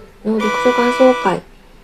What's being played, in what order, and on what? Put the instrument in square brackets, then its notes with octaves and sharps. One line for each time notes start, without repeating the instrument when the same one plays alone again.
[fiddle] E4 D6 [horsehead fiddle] B4